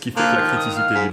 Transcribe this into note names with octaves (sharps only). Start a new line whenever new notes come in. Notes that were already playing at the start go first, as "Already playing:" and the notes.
F3 A#3 F#6
D#3
D#6
F5 F6
G#2 B6